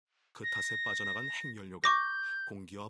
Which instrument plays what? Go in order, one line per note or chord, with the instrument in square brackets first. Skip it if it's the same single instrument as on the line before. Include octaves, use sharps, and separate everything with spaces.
[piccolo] A#6
[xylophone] C#6 D6 A#6 [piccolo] G6